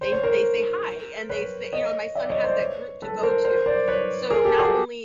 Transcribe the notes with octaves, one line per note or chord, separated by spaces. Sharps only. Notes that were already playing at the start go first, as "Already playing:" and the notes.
C5
C#5
A#4 C5
B4 C#5
C#5 D#5
D5 E5
C#5 D#5
C5 D5
B4 C#5
A4 B4
A#4 C5
A#4 C5
C5 D5
B4 C#5
G#4 A#4
G4 A4
F#4 G#4